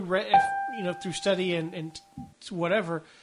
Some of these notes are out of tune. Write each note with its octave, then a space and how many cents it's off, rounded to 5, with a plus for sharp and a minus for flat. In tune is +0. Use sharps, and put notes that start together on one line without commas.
G5 +15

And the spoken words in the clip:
read, if, you know, through study and, and whatever,